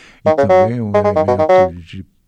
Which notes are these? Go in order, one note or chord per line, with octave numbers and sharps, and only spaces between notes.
D#3
C#3
F#3
G#3
G#3
D#3
B2
D#3
F#3